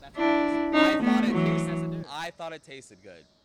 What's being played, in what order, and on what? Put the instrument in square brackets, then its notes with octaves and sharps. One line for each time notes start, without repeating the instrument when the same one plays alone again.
[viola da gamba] D4 E4
C#4 D#4
A3 B3
E3 F#3